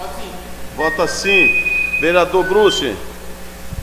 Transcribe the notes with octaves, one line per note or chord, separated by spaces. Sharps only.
A#6
G6
D#7
F#6
G7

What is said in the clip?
Vota sim. Vereador Bruce.